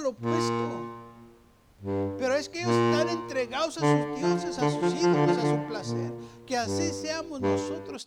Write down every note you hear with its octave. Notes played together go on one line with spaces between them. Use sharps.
A#2
G2
A#2
D3
F3
D3
F3
F3
D3
F3
D3
A#2
G2
G2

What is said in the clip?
lo opuesto. Pero es que ellos están entregados a sus dioses, a sus ídolos, a su placer. Que así seamos nosotros